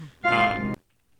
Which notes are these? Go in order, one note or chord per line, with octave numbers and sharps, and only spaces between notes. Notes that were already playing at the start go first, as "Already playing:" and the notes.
C3 D#3 G#3 F4 F5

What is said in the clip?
Um,